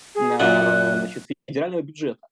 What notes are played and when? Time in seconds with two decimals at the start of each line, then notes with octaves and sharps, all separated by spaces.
0.15 G#4
0.40 F#2 A#2 F#5 F#6